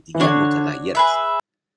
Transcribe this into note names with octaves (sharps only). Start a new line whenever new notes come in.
E3
D3 D4 F#4 C#5
G#4 B4 E5